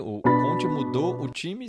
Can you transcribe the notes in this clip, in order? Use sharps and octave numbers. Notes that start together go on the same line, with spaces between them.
B2 B3 D4 B5 A6